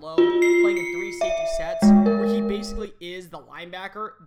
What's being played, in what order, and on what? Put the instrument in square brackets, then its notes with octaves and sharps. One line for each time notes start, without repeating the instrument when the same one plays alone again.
[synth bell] F4
C7
C#7
E5
G#3
A#4